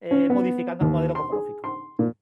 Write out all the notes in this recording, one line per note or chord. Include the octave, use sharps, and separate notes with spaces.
C#4
B3
D#2
C6
G#4
C6
A#2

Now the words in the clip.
modificando el modelo cosmológico. Mm.